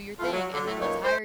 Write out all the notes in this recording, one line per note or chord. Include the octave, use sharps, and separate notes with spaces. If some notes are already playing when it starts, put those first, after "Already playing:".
F3 A3 E4 F4
F#3
D3
A2 A3
F#2 A#2 E3 A#3 D#4 C#5
C5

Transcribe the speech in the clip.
your thing, and then let's hire